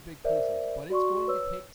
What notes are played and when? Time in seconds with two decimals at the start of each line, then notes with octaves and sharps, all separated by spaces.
0.24 A#4 C5 D5 E5
0.90 F#4 D5 C6 C#6
1.27 B4 C#5 E6